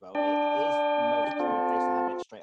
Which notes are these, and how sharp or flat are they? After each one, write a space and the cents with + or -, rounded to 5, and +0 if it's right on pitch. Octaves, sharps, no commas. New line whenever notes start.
D4 +0 D5 +45 G5 +30
C4 -20 F4 +30 A4 +0